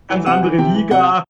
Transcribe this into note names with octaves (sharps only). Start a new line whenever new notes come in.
E3
C3 F#5
E3
C3 G5
E3
C3 F#5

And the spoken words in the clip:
Ganz andere Liga.